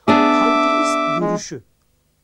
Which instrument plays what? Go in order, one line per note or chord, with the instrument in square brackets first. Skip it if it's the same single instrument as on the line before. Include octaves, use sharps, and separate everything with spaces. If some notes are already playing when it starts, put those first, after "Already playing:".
[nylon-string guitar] B3 D4 G#4 [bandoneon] E5 D6
[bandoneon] G#3